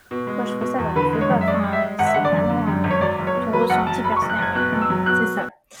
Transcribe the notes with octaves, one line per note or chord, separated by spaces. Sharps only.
B2
G#3
B2
B2
E2
D3 B4
G#3
C#5
F#2
E5
G#3 D5
G#3
E5
G#3
G#1 F#5
E5
D3 F#5
D5
F#2
D3
F#2
G#1
C#5
F#3 D5
F#1
C#5
B2
F#3 B4
F#1 F#5
F#3 A5
F#1 B5
C#6
F#1
F#6
F#1 G#6
B2 F#6
F#1
E6
F#3
B2 F#6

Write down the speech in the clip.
pourquoi je ferais ça? Bah, le fais pas. Enfin, c'est vraiment ton ressenti personnel, ouais. Mmh c'est ça.